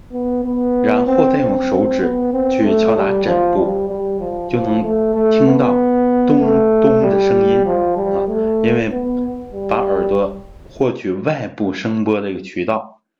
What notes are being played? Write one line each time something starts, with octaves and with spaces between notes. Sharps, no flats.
B3
B3
C4
C4
B3
C4
A3
G3
F3
G3
G3
F3
F3
A3
A3
B3
A3
G3
F3
G3
A3
B3
G3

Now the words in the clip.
然后再用手指去敲打枕部，就能听到咚咚的声音啊！因为把耳朵获取外部声波的一个渠道